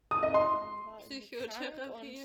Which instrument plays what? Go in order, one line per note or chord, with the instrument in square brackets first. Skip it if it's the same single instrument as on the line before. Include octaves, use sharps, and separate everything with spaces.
[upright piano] D#6
D#5
C6